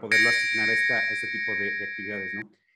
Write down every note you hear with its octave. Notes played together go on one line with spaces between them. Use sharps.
G#6 A#6 C#7 D7